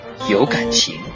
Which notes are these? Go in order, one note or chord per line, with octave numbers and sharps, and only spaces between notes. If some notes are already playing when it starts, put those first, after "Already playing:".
C4
A#2